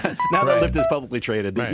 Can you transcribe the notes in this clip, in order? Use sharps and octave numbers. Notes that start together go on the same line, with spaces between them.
B5
C#6
D5
B1
E5